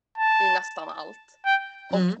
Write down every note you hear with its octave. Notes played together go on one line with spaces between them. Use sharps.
A5
G5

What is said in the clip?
i nästan allt. Och Mm.